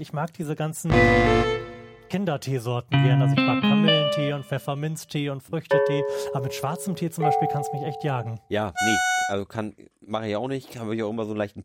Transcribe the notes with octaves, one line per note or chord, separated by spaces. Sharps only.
G1 A#2 B3 F4 B4
A4
C#3
C4
G#3
D5
G#4 C#5 A5 B5 A6
A4 F#5 G5
F#5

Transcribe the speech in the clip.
Ich mag diese ganzen Kinderteesorten gern. Also ich mag Kamillentee und Pfefferminztee und Früchtetee. Aber mit schwarzem Tee zum Beispiel kann es mich echt jagen. Ja, nee, also kann, mache ich auch nicht, habe ich auch immer so einen leichten